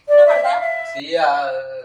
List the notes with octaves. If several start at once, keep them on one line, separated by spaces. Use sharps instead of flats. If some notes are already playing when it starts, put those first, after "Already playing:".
D5
E5
F5
E5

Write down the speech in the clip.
No, ¿verdad? Sí, ah,